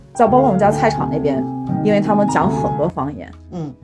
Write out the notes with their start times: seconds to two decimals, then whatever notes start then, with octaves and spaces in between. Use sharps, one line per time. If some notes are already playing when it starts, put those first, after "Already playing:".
0.15 G5
0.26 D2
0.38 F5
0.62 D2 G#5
0.72 G5
0.82 G#5
0.97 C3
1.33 C3
1.69 D#3
2.04 C3 G#5
2.28 A#5
2.40 D2
2.52 G#5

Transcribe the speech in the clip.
再包括我们家菜场那边，因为他们讲很多方言，嗯。